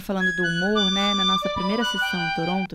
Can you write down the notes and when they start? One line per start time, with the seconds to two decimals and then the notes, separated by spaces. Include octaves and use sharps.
0.20 G#6
0.43 F#6
0.75 D6
1.42 D5
1.56 B5
1.81 F#6
2.01 G5